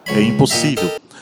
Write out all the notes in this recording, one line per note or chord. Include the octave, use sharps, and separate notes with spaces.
C#2 C#5 B5
A#2 D#4 G4 E5 A#5
G4 A4 A#4 D#5